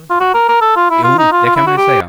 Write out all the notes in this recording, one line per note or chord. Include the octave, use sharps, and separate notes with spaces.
F4
F#4
A#4
A#4
A4
F4
E4
F4
D#4
F4
F4
E4
F#4
G4